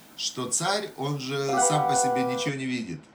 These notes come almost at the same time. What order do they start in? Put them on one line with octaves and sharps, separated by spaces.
F5 G4 F#5 B4